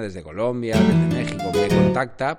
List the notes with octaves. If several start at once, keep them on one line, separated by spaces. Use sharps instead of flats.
F#3 G3 A3 G4
E3
D4
F5
G#4 B4 C#5 F5
D2 A2 F#3 G4 D#5